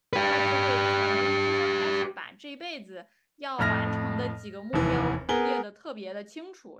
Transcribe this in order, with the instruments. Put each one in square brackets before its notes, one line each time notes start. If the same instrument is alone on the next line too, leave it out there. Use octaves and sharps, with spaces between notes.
[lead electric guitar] G4 B4
[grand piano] F2 A2 F6 A#6
F1 D#2 E3
B3 G#4 A#4 G7